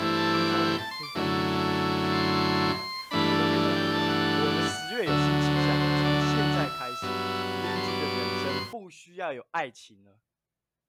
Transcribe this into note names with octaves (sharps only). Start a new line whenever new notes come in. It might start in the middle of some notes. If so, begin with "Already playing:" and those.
Already playing: G2 E3 A3 C4 E4
A5
D6
F#5
G5
A5
C6
D6
F#2 D3 F#3 A3 E4
C6
G2 E3 A3 D4 B5
G5
A5
F#5
D2 D3 F#3 E5
C5
C5
D5
E5
F#5
E5
G2 F#3 B3
A5
C6
D6
C6